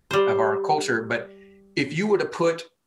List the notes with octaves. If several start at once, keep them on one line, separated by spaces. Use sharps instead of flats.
G3 C5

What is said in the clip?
of our culture. But if you were to put